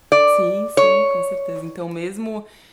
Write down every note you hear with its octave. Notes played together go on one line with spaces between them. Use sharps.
D5
C#5